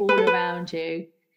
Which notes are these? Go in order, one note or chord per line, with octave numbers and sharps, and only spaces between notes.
B4
A4
B4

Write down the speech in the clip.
all around you,